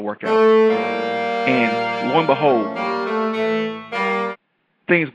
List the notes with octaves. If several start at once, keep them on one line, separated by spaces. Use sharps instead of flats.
A3
A2 F3 G3 A#3
A#2 F3
A2 F3 A3 C#4
G3 A#3
A3
A2 E3 A3
G3 A#3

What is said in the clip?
work out. And lo and behold, things